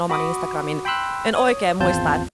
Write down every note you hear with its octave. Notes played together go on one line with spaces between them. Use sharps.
F#4 B5 D6 D#6
G5 B5 C6 E6 F#6
C#5 D#6
G#1 E2 C4 F4 A5 G6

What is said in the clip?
oman Instagramin. En oikein muista, että